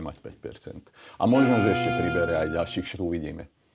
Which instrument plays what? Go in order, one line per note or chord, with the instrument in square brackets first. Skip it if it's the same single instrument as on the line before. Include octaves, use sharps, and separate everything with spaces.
[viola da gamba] B2 F4 [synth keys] B3 G#4 [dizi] F6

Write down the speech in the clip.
mať 5%. A možno, že ešte pribere aj ďalších, však uvidíme.